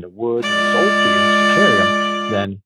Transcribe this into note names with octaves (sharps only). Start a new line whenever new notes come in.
G#3 F4 D5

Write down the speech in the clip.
the woods and these old fields to carry them, then